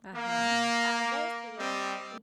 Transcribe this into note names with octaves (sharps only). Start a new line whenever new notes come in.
A#3
G3 C4 D#5